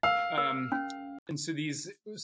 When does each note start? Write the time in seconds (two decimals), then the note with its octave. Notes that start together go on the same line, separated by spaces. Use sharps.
0.03 A#4 F5
0.38 A#4
0.72 C#4